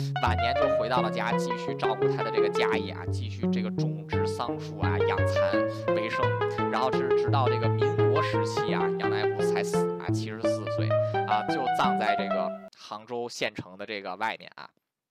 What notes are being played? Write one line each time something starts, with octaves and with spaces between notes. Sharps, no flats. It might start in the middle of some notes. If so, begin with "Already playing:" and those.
Already playing: C#3
F#5
F2
F5
D5
C#3 D#5
F3 C#5
F3 B4
B4
C#3
G4
C#3 G#4
A4
F3 G#4
A4
G2
G2
F#3
D#3
G2 A4
D#3
G2 G#4
A#4
G2 C#5
D5
A2 C#5
F3 C5
C5
A2 B4
G#4
A2 A4
A4
F3 G#4
G#4
A2
A4
A2 A4
G#4
A2 G#4
C5
A2 A#4
G#4
F3
G4
A2 G4
G4
F3 G#4
F3 A4
A2
A2 D5
D5
A2
D#5
G3 G5
F#5
E3 G5
F#5
G3 F#5
F5
G3
E5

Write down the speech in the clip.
晚年就回到了家，继续照顾他的这个家业啊，继续这个种植桑树啊，养蚕为生。然后是直到这个民国时期啊，杨乃武才死啊，七十四岁啊，就葬在这个杭州县城的这个外面啊。